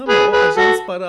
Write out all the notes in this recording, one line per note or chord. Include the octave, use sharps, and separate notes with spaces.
G#4 B4
G#4 B4
F#4 A4